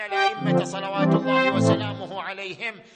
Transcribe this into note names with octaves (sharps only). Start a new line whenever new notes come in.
G4 G5
D3 F3 C4
E3 G3 C4 D4 D5
C4 C5
A2 E3 A3 C4